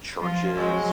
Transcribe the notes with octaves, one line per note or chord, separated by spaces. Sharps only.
F3 F4
F3 F#3 G#3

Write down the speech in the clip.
churches.